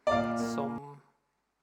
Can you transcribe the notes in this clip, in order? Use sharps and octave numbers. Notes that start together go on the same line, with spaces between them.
D5
A#2 F5
A#3